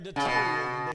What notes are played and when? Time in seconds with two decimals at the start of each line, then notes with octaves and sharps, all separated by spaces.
0.16 C#3
0.25 B2